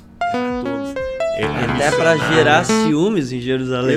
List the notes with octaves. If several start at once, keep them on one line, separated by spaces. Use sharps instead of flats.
F5
B3
C#4
C5
E5
D2
C#2
B4
A#1
B2
A3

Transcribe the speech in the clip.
é para todos. É, é Até para gerar ciúmes em Jerusalém.